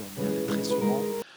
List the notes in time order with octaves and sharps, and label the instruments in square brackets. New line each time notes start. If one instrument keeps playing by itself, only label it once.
[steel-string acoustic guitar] C#3 E3 G#3
C#3 E3 G#3
B4
D#3 G#3 A#4